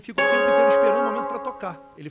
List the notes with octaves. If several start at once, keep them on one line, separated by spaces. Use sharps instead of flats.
C#4 G#4 C5 C#5